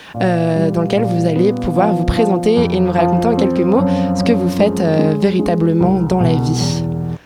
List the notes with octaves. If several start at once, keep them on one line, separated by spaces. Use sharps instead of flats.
A#2
G3
A#2
B3
F3
F3
F2
F3
C4
F#2
F#2
G#3
G#3
G#3
C2
B2
E2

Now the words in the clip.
dans lequel vous allez pouvoir vous présenter et nous raconter en quelques mots ce que vous faites véritablement dans la vie.